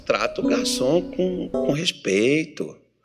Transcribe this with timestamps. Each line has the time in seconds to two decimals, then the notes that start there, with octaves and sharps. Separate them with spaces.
0.25 D#5
0.43 B3 C#4 B4
1.54 B3 G4 G#4 C5 C#5 E5